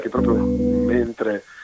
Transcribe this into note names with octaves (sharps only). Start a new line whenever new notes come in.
D2 C3 G3 B3 D4
B3